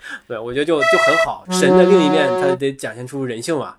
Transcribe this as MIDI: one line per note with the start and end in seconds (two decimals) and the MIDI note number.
0.80 1.23 76
1.49 2.53 54